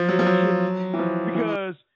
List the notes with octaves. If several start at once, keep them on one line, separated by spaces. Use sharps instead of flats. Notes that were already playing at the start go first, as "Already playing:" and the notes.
Already playing: F3
F#3
F3
F#3
E3
F3
E3